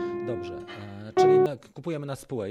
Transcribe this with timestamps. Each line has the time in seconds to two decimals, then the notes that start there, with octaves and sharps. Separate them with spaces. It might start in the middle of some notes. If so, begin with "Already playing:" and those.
Already playing: F4
1.17 F#4